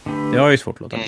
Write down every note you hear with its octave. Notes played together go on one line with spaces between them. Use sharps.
D3 A3 G4 B4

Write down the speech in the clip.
Det har jag ju svårt att låta bli.